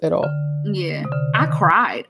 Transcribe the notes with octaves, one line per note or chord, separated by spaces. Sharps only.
D3
C3
D3
D#3